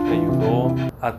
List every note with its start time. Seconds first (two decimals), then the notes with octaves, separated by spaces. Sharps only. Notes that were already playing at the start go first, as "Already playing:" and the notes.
Already playing: D4 F4
0.11 E3
0.29 C3
0.47 C3
0.65 E4